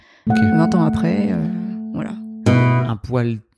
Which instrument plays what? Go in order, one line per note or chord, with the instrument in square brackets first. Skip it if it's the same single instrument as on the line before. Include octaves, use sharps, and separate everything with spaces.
[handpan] A3 F#5
[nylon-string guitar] B2 E4